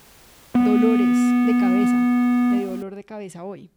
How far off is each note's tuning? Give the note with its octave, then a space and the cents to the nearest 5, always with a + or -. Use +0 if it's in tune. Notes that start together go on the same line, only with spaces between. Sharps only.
B3 -10